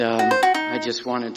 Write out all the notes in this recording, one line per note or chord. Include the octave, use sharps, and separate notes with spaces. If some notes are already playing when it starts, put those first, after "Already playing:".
F#4
C5
F#4
D#4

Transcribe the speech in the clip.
um, I just wanted